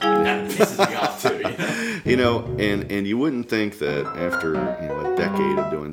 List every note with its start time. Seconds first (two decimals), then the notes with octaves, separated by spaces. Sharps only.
0.01 G3 E4 G#4 F5 G#5 E6
2.05 G2 D3 G#3
2.24 F2 A2 A#3
2.46 D2 B2
3.87 D3
4.05 E6
4.18 C4
4.33 F6
4.54 B1
4.66 D#4
4.89 B4
5.04 F#4
5.17 G2
5.34 G3
5.57 E5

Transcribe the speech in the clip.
I like that pisses me off too. You know? you know and and you wouldn't think that after you know a decade of doing